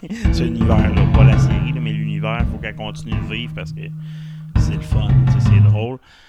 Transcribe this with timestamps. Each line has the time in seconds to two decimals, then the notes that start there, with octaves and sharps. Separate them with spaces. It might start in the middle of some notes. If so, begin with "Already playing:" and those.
0.25 E3
0.61 E2
0.71 G#2
0.78 F#2
0.97 C#3
1.14 C3
1.32 D#3
1.50 D#3
2.40 D#3
3.12 D#3
4.55 D#3
4.92 C#3
5.09 C3
5.27 G#2
5.45 G#2